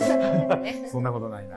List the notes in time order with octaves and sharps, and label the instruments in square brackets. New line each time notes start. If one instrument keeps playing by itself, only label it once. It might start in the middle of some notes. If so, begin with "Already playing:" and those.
[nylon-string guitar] C4 C#5 E5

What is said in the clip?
そうですね。そんなことないな。